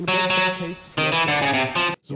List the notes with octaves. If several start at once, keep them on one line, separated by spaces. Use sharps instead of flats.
F#3
F#3
D#3
E3
D3
C#3
C3
F3